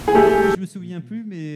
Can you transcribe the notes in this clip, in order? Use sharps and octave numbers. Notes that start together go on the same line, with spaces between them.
G#4
A3 G4 A4